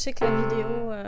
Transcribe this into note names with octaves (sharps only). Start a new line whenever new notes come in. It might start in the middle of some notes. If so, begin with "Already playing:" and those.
C3 A3